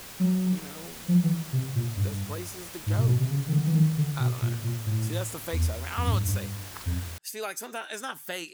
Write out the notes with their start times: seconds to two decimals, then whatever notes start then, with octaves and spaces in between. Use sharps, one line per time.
0.20 F#3
1.08 F3
1.24 E3
1.53 C3
1.75 A#2
1.97 G2
2.86 G#2
2.97 B2
3.04 A#2
3.08 B2
3.19 C3
3.31 C#3
3.48 D#3
3.53 D3
3.67 E3
3.75 D#3
3.97 D3
4.20 B2
4.42 A#2
4.64 A#2
4.86 A2
5.52 E2
5.97 F2
6.07 F#2
6.12 G2
6.27 G2
6.86 F2